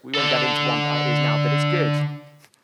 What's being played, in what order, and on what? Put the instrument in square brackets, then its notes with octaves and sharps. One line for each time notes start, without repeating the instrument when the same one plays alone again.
[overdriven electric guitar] D3 A4